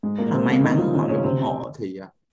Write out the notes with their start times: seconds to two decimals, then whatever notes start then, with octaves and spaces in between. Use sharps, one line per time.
0.03 G#2 G#3
0.18 A#2 A#3
0.34 C3 C4
0.48 C#3 C#4
0.64 D#3 D#4
0.78 F3 F4
0.94 D#3 D#4
1.09 C#3 C#4
1.24 C3 C4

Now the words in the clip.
Rất là may mắn, mọi người ủng hộ thì ờ,